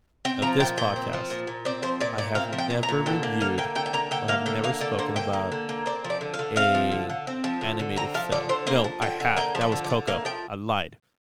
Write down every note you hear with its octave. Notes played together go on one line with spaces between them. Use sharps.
C4 G5
F3 A#5
A#2 G5
A#2 G5
C4
F3
A#2
A#2
C4 D5
F3 C5
A#2 D5
A#2 D5
C4 F5
F3
G5
A#2
A#5
A#2
D3 G5
A#3
D3 F5
A#3 G5
D3 G5
G5
A#3 A#5
D3 G5
A#3 F5
D3 G5
A#3 F5
D3 D5
A#3 C5
D3 G5
A#3
D3
A#3
C4 D5
F3
D5
D3
F5
D3
C4 F5
F3
D3
D3
C4
F3
D3
D3
C4 A#5
F3 F5
D3 D5
D3 C5
A#3 C5
F3
D3 G5
D3
A#3 G5
F3
D5
D3
D5
D3
A#3 F5
F3 G5